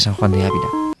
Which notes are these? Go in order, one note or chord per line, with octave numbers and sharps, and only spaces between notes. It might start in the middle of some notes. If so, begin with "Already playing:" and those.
F#4
A4
C6
D#4